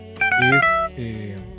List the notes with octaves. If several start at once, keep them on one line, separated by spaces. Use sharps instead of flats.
G5
F#5
G5
F5
E5